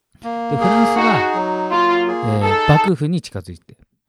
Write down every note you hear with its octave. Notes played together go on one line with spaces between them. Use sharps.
A#3
G#4
D#4 F#4
F#3
A#3 F4
G#4
D#4 A4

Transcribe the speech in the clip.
でフランスは、えー幕府に近づいて、